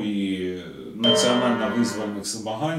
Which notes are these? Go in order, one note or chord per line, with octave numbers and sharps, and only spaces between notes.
C3 G3 A4 D5 D#5 G7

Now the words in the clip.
і національно-визвольних змагань